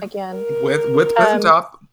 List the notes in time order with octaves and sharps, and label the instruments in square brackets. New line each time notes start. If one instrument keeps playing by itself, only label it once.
[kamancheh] A#4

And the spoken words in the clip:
again. with with peasant Um, top,